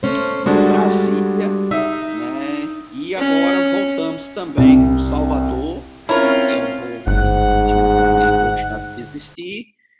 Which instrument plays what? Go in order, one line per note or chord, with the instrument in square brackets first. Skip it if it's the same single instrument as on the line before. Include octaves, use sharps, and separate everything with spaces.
[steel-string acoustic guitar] A3 C#4 C5
[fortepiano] G2 G#3 D4 [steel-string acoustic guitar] G3 F#4 A4
[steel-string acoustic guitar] D#4 [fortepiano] E5
[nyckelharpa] C#4
[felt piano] C2
[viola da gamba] C4 C#4 F4 [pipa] E4 A#4 [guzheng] C#5
[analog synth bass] G1 [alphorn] G#2 [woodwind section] F#5